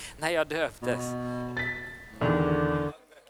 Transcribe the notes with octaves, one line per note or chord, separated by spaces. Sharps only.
B2
A6 B6
E2 D3 D#3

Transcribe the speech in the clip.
när jag döptes. Mm.